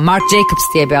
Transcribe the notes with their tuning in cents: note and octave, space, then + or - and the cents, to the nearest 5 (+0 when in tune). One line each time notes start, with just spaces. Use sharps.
F#4 +0 C6 +0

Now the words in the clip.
Mark Jacobs diye bir